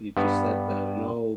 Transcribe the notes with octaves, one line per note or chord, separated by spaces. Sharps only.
G2 B3